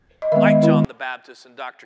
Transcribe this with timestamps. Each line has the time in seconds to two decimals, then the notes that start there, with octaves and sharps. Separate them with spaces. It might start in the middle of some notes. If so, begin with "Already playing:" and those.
0.22 D#5
0.32 D#3 G#3 B3 E5
0.47 D#5
0.62 D#3 G#3 B3 E4